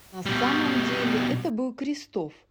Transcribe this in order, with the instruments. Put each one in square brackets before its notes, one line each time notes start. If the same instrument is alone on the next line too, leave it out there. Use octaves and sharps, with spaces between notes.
[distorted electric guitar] B2 G3